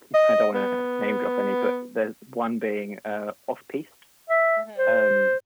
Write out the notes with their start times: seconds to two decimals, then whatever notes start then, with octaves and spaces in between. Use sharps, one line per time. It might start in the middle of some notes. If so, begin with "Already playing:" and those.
0.14 D#5
0.54 B3
4.29 E5
4.78 C5